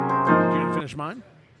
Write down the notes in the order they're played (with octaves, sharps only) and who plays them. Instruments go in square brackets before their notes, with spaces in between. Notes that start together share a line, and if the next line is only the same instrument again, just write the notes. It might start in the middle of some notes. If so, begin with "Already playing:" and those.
Already playing: [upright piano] C3 F#3 C#4 F#4 [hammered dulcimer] G#4 A#4
[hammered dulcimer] C5
[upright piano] G#2 F3 A#3 [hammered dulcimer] C5